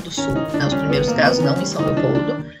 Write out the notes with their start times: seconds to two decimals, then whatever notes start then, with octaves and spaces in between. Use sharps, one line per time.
0.17 D#3 C#4
0.36 D#4
0.42 D#3
0.54 D4
0.66 G3
0.72 C#4
0.90 D#3 B3
1.08 A#3
1.13 C3
1.25 B3
1.37 D#3
1.43 C#4
1.61 G3
1.79 D#4
1.85 D#3
1.97 D4
2.09 D#3
2.15 D4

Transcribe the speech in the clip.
do Sul, né, os primeiros casos, não em São Leopoldo,